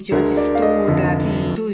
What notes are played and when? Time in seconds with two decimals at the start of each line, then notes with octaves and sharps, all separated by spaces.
0.11 D2 D3 G#3 A#4
0.37 D5
0.55 F5
0.62 D#5
0.88 F1 F2 D3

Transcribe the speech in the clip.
de onde estuda, Sim. do